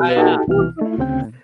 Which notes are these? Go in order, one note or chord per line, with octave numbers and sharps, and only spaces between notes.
D#4 F#4 G4 A4 G5 A5
C2 B2 E3 F6
A3 E4
D2 C#3 C4 G5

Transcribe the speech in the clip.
Ah, lo- ya.